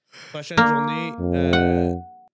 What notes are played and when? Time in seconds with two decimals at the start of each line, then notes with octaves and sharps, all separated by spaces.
0.57 A#3
1.20 F2
1.53 F#5